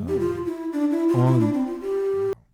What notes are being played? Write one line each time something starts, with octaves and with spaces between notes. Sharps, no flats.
G4
F4
E4
D4
E4
F4
E4
D4
C4
F4
G4